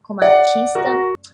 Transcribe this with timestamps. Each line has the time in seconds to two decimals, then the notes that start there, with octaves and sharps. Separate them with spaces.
0.22 D5 F#5
0.75 F#4 A#4